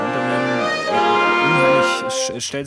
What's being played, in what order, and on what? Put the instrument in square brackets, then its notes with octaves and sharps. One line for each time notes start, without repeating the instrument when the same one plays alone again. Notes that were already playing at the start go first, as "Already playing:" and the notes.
Already playing: [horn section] A#2 F3 A#3 D4
[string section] D5
D#5
[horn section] G3 A#3 F4 [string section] G#4
[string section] D#4
C4